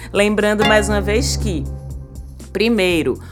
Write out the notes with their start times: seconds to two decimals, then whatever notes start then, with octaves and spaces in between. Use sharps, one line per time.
0.62 C#2 C#4 F5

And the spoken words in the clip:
Lembrando mais uma vez que Primeiro,